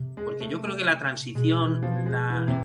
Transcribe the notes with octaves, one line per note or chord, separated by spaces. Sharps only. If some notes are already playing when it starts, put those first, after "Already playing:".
Already playing: C3
G#3
A3
A3
B2 G#3
E3
F3
G#3
E3
C3